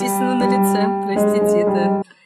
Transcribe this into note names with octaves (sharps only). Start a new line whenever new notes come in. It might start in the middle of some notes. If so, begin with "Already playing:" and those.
Already playing: G3
G3
G#3
G#3
G3